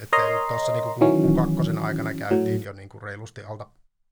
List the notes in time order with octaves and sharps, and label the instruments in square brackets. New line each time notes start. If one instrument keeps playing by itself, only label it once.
[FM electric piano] A#4 C#5 D#5 A#5 C6
D#3 E3 F#3 C#4
A2 F#3